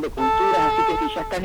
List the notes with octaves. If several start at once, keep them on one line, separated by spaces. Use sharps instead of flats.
A4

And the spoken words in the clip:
de culturas, así que sí, ya están